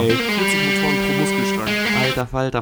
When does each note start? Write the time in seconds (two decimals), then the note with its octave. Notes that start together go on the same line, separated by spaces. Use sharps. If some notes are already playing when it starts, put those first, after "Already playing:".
0.10 C4
0.19 A#3
0.29 G#3
0.38 G3
1.67 G#3
1.85 A#3
1.89 G#3
2.04 C4